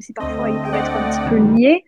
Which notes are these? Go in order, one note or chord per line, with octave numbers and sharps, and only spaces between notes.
D2 D3 A3 C4 D#5
G5
D2 D3 A3 C4 D5 F#5
D2 C3 D#3 G3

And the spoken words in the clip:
si parfois ils peuvent être un petit peu liés.